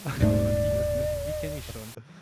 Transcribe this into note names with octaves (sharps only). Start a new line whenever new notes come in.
D#1 G#2 A3 D5